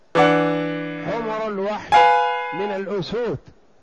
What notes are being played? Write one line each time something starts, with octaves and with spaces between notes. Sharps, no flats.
E3 D4 F#5
B4 F5 G#5